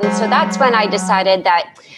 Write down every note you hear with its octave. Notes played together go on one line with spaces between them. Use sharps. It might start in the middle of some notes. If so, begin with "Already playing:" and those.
F#3 G#3 C5